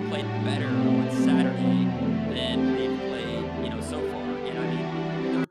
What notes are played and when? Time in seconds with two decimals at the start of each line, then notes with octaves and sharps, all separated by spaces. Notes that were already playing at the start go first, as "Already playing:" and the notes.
Already playing: A2 G3 D4 F#4
0.51 B2 A3 C4 G4
1.17 B2 F#3 C4
1.82 E2 D3 A3
2.48 D3 G3 C4 G4
3.14 E2 D3 A3
3.81 D3 G3 B3
4.46 E3 G3 D4 F#4
5.12 E3 G3 C4 E4 G4